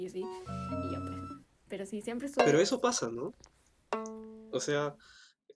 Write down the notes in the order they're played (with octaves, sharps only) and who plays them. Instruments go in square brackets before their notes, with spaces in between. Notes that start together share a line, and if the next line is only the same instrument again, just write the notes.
[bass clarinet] F#4 [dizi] A#5
[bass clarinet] E2 [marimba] C3 F#3 [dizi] E6
[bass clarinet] F#2 [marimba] C4 D#5
[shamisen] C5 C#5 F5
A3